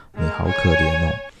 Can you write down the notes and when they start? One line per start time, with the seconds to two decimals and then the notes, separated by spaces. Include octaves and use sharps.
0.15 G#3 A#4
0.46 C#5 G#5